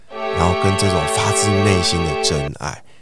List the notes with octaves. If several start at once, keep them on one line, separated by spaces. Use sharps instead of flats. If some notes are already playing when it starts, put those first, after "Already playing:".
A3 G4 C#5 E5 G5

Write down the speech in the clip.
然后跟这种发自内心的真爱。